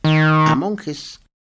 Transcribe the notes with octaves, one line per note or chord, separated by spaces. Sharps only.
D#3